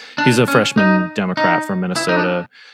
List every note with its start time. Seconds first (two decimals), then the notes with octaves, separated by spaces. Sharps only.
0.18 D4
0.48 C#4
0.78 D#4
1.37 D#4
1.96 E4
2.09 D#4
2.16 D4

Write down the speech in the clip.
he's a freshman Democrat from Minnesota,